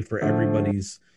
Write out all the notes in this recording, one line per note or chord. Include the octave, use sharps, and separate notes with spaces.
D3 F3 A3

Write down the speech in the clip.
for everybody's